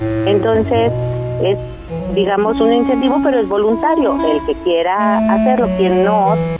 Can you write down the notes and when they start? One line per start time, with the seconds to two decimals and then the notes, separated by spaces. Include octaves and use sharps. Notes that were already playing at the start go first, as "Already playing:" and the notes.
Already playing: A2
0.53 F#2
0.63 F#2
0.74 A2
0.84 B2
1.90 E3
2.01 F#3
2.12 F#3
2.44 C#4
3.71 E4
4.02 C#4
4.19 E4
4.99 A3
5.62 F#3
6.25 E3